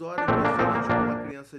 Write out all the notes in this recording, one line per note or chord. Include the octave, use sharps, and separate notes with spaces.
D4
A#1 A3 C4
A#3 D4
A#2 F3 C4 D#4
A#3
A#1 A#3 D4